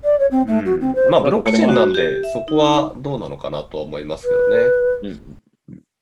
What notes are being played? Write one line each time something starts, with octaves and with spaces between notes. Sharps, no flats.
D5
C#5
C4
A3
F#4
C4
C5
A3
F#4
G4
E5
D#4
B4